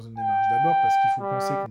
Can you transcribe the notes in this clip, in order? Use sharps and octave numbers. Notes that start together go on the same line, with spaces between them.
G5
G3